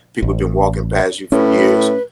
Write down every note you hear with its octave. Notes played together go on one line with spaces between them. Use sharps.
A1
A2 C#4 B4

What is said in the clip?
People have been walking past you for years.